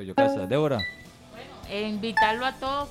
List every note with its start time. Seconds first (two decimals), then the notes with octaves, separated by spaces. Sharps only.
0.18 C#4
0.79 B6
2.17 A5